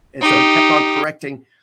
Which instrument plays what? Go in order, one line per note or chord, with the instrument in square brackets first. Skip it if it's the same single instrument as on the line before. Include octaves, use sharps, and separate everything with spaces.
[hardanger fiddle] D#4 G4